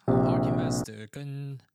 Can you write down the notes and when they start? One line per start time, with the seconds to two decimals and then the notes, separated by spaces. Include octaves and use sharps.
0.08 A#1 C3